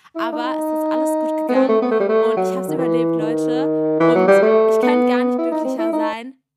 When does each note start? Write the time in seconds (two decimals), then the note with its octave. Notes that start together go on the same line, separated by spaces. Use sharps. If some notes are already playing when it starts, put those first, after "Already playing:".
0.15 E4
0.32 D#4
1.49 B3
1.55 C4
1.68 A3
1.82 B3
1.91 A3
2.00 G3
2.09 A3
2.37 F#3
2.68 D#3
2.78 E3
3.19 D#3
4.00 E3
4.15 F#3
4.27 G3
4.42 A3
4.82 B3
5.38 E4
5.51 D#4
5.65 C4
5.78 E4
5.92 D#4